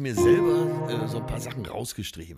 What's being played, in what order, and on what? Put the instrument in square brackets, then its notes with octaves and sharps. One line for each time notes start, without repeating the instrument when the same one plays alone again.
[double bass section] C3 D#3 [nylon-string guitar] F4